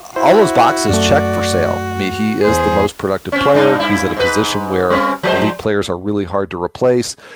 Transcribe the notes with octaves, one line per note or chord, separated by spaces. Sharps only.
E4 F#4 C5
F#2 A3 D5
E2 G#4 C5
C4 C#4
G2 D4 D#4
G2 E4
G#2 B4
G3 C4 C#4
F3 G#3 C5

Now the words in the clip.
all those boxes check for Sale. I mean, he is the most productive player. He's at a position where elite players are really hard to replace.